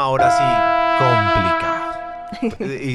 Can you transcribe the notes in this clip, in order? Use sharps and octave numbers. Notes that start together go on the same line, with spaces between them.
E4 F5